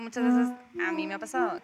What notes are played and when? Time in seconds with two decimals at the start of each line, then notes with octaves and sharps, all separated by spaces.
0.16 B3
0.74 F4
0.84 E4
0.94 D#4
1.34 F4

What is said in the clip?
muchas veces a mí me ha pasado,